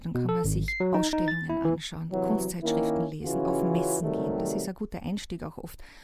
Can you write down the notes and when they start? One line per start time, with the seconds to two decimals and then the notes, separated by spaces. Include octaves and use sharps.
0.15 B2
0.29 A4
0.45 G#1
0.68 C7
0.80 F#3
0.94 D#4
1.13 D#4
1.28 A6
1.49 E4
1.65 E3
2.11 C3 E3 F#3
2.63 D#3 A#3 C#4 E4
3.23 C#3 E3 C#4 F4 F#4
4.03 C3 D#3 F#3 G3 A3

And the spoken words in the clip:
Dann kann man sich Ausstellungen anschauen, Kunstzeitschriften lesen, auf Messen gehen. Das ist ein guter Einstieg auch oft.